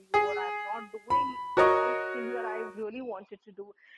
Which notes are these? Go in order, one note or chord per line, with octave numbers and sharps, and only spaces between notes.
G#4
B5
F#4 A#4 C#5 D#5